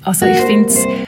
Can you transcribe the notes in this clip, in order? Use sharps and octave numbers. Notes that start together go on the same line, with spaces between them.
A#3 F#4
C5
G3
C2
C5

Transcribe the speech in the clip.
Also ich finde es,